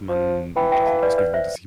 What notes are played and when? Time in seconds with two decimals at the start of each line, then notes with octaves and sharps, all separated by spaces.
0.09 F3
0.56 E3 G5 B5
0.72 E5 G5
0.86 F5 A5
1.02 B4 D5
1.18 B4 D5
1.33 C5 E5